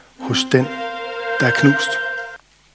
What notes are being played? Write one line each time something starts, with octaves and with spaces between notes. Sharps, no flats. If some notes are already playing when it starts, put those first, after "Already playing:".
C4
A#4 C5 F5
G6